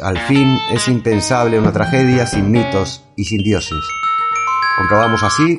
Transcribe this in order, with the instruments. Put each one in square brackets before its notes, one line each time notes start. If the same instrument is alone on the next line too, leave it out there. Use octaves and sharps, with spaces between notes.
[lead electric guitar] A#2
A4
G#3
[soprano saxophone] D#4
[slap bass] E3 F3 G#3
[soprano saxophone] G5
[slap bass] G2 B2
F#1 D2 B2
[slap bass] C3 [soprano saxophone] C#4
[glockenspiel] F7
G7
F7
E6
C#7
E6
D7
C6
G#6
F6
G7
D6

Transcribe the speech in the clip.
al fin es impensable una tragedia sin mitos y sin dioses. Comprobamos así